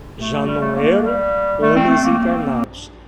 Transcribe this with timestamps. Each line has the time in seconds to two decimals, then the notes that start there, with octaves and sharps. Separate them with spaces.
0.19 A3
0.47 G3
0.61 A3
0.75 A#3
1.04 G3
1.61 A3
1.76 C4
1.90 A3
2.04 A#3
2.19 A#3
2.33 C4
2.47 A#3